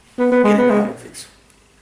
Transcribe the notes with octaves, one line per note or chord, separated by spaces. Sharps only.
B3
B3
G#3
B3
G#3